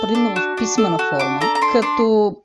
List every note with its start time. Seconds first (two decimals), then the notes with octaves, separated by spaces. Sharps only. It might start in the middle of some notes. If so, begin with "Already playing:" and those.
Already playing: A4
0.15 D4
0.36 F#4
0.57 D4
0.78 A4
0.99 F#4
1.19 D4 D6
1.41 A4 A#5
1.55 A#5
1.62 D4 C6
1.82 D4 C6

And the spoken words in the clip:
предимно в писмена форма, като